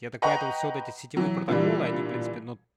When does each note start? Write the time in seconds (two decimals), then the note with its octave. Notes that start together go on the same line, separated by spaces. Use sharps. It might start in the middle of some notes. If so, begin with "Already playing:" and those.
0.22 B4 D#5 F#5 G5 A#5 C#6
1.17 E3 F#3
1.48 A#2 D3 E3 G3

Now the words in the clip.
Я так понимаю, вот все вот эти сетевые протоколы, они, в принципе, ну,